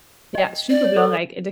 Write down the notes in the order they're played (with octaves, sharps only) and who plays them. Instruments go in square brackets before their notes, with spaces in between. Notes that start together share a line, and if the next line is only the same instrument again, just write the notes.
[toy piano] D#5 G5
[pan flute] D5
[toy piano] C#5
A4 C5